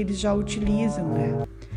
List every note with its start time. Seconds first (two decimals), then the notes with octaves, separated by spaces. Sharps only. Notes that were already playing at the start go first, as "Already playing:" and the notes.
0.20 C#2
0.64 D3
1.03 A#2 C#3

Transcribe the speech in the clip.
eles já utilizam, né?